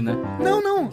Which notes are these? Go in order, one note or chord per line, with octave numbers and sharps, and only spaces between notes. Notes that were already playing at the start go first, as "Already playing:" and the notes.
F#3 C4 E4
G2
E3 B3 D4 F#4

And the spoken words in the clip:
né? Não, não.